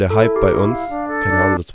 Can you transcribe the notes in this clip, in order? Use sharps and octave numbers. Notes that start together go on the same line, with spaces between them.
E4 A4
A#4
G4
E4
F5
D4
A4
D4